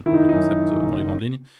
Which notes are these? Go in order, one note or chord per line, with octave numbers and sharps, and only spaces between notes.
D#3 E4
D#4
F#2 D#4
D#3
F#1